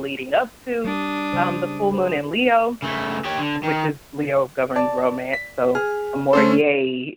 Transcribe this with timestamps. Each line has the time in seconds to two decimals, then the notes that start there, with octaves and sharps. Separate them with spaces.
0.85 G3 D4 D#6
1.33 C#3 G3 C5
1.90 G#4 C5
2.82 C#3 A3
3.24 G4 C#5
3.37 D3
3.63 D#3
4.76 D5 A5
5.33 B6
5.75 G#4 F6
6.33 A3 C#4 A4 C5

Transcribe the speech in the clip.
leading up to um, the full moon in Leo, which is Leo governs romance. So some more yay